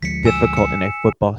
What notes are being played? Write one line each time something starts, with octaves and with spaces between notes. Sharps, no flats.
D2 F3 G#3 B6 C#7
G#5 E6 E7
C#7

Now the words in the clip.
difficult in a football